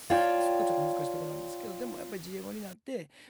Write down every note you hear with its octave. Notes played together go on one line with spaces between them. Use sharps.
F4 C#5 D5 F5 G5 A5